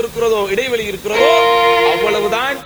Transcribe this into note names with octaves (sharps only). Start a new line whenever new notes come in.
F4 A#4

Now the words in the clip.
இருக்கிறதோ இடைவெளி இருக்கிறதோ அவ்வளவுதான்